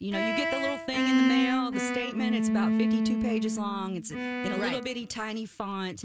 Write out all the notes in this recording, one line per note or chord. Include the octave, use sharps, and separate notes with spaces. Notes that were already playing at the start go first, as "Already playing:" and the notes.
E4
C4
B3
A3
B3